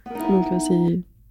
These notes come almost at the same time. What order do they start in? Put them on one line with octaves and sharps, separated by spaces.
B3 A#4 D#4 E4 E5